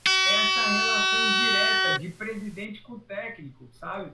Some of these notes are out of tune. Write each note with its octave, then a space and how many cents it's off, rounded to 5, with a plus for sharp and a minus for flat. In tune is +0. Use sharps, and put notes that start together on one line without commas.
F#4 +40